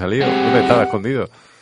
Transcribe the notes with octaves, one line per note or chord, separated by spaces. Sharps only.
F#3 G#3 C4 G4 F#5